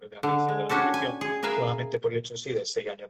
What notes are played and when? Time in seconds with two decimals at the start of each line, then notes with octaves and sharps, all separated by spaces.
0.23 D3
0.49 G#3
0.69 C#4 D4 F#4 G4 A4
0.94 G#5
1.21 G#4
1.43 G#4 A#4 B4 E5 F5